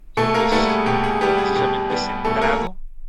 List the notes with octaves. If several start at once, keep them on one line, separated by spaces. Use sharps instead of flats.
B2 A3 A4
A#3 A#4
G3 A3 B3 A4
G#4
B2 G4
G#4
G3 B3 G4
G#4
B2 G4
G3 B3
B2 A3 A4
A#3 A#4